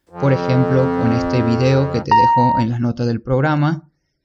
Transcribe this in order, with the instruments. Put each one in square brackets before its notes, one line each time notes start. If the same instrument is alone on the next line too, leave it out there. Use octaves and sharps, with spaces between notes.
[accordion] F2
[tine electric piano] A#5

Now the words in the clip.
por ejemplo, con este video que te dejo en las notas del programa.